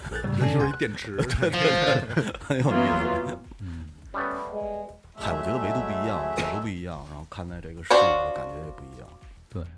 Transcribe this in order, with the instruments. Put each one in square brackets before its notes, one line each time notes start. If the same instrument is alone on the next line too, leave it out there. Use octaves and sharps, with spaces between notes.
[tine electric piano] A#1 G#4 A4 F#6 G6 A6
A2 C#3 G3
C#4 A4 D5 G#5 A5
C#2 C3 F#5 G#5 C6 G6
F#6
[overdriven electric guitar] F3
[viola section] E3 F#3 A#3 B3 F4
[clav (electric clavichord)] G3 A3 B3 [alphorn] C#4
[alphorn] G#3
[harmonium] F#3 G#3 A3 E5
[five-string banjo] D4 F4 F#4 C5 C#5